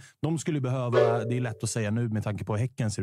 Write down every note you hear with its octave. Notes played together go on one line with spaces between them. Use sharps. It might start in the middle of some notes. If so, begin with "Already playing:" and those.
F#4 G4 A4 B4 C#5 D5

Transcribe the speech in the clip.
de skulle behöva, det är lätt att säga nu med tanke på hur Häcken ser